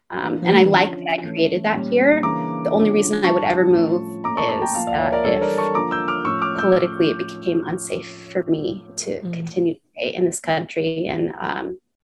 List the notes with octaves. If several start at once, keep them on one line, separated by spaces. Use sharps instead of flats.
E3 A#3 D4
D3 F3 C#4
E3 A3 C#4
A#2 G3 C#4
C#3 E3 A#3 D4 A#5 D6
D3 F3 C#4
D3 G3 D4 A5 C#6
A2 F3 A3 C#4
A#2 A3 C#4 A#5 D6
A5 C#6
A5 C#6
G5 A#5
A#2 F3 A#3 F5 A5
D5 F5
C#5 E5
A#4 D5
E3 G3 D4 A4 C#5
A#4 D5
A5 C#6
D3 F3 A#3 A#5 D6
E6 G6
D6 F6
A2 F3 C#4 C#6 E6
D6 F6
E6 G6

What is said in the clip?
Um, and I mm. like that I created that here. The only reason I would ever move is uh, if politically it became unsafe for me to mm. continue to stay in this country and um,